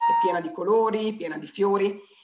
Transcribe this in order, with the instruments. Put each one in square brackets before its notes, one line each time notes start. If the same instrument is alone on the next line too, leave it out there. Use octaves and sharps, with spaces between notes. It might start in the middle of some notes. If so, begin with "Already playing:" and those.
Already playing: [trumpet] A#5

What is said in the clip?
È piena di colori, piena di fiori